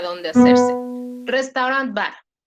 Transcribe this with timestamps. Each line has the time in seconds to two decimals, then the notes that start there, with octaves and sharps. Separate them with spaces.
0.35 B3